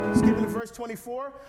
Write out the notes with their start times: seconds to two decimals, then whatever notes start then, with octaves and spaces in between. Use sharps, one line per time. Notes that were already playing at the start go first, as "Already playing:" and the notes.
Already playing: A2 G#3 D4 G#4 B4
0.16 B3
0.23 A3